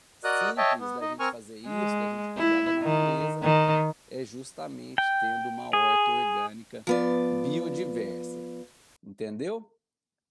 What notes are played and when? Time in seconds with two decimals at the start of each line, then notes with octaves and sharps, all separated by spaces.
0.24 F#4 A#4 D5 D#5 D#6 F#6
0.57 C#5 D#5 E5 G5 A5
0.79 B3
1.01 D#4 D#5
1.20 C4 A#4 G#5 C#6 F6
1.67 G#3
2.37 E4
2.84 D#3
3.42 D#3
4.98 G5
5.73 G#4
6.87 F3 B3 D5